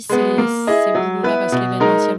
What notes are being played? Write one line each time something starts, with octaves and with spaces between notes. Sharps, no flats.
G#3 B3
A#3
E4 G#4 D#5
F#3
B3 E4 B4
B2
G#3 D#4 A#4